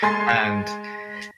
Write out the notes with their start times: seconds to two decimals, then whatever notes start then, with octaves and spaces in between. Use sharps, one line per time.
0.02 G#3 G#5 C6 A6 C7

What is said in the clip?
and